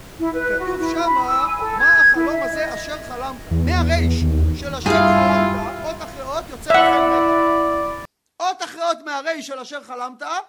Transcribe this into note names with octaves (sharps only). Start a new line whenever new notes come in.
E4
B4
F#4
E4
B5
E6
G#5
A4
G#6
E4
E5
D#5
E2
D#2
G2 E4 F4 G#4 F5
E4 D5 E5 F#5